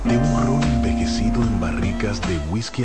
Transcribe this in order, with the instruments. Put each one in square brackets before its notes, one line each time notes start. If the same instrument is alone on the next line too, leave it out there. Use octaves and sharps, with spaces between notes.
[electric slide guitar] A#3 C4 F4 D5 D#5 G5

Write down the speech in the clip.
de un ron envejecido en barricas de whisky